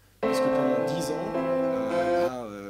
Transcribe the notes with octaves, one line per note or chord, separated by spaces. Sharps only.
D3 A3 C4
D3
E3
C4 E4
F3